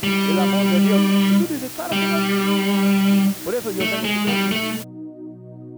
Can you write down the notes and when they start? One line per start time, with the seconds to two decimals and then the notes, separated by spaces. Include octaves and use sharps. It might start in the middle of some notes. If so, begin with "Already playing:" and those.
0.03 G3
1.92 G3
3.81 A3
4.05 G#3
4.28 G3
4.52 A3